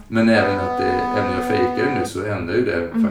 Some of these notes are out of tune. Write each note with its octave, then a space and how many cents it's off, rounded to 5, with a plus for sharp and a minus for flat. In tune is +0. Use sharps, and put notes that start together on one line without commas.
B3 +5